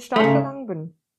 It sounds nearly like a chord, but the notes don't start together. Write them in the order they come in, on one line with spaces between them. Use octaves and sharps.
A3 G#2 C#3